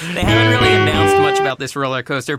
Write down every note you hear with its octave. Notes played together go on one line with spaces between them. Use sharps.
G#2
A2 E4
G#2 F#4
G2 G4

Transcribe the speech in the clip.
They haven't really announced much about this roller coaster.